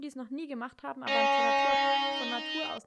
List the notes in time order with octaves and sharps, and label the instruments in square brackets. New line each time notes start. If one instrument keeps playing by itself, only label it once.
[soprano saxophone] C#4 [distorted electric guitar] D#4